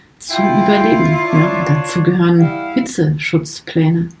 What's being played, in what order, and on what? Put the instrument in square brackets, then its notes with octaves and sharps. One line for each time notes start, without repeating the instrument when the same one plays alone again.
[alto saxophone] E4 [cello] F4 [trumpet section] G5
[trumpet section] D4 C#5 D5
[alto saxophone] G3 [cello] E4 [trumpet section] F5 F#5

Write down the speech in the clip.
zu überleben. Ja, dazu gehören Hitzeschutzpläne.